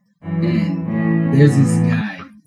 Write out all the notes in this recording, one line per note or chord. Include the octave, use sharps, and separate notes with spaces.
F#2 E3
A2 E3 C#4
A2 E3 B3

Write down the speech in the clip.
And there's this guy